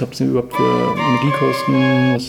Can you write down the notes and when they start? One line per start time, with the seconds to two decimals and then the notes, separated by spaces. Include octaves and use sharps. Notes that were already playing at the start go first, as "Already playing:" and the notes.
0.54 D5 B5
0.97 D5 A#5 C6
1.30 C#5 D5
1.72 C#5 G#5